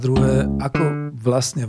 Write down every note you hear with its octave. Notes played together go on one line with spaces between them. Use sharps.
C#2
D3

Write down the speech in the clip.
druhé, ako vlastne